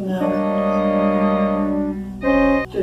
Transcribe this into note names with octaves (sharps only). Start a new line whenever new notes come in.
G3 G#3 A#3 D4 C#5 D#5
C#4 C5 D#5